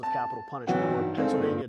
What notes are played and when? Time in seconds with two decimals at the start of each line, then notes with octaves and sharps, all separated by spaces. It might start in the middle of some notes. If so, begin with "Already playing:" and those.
0.03 A5
0.67 B2 E3 F#3 F#4 F#5 G5
0.83 G2 D#4
1.17 G#3 C4 D4 D#4 A4 F5
1.37 G2 A#2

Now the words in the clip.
of capital punishment, or Pennsylvania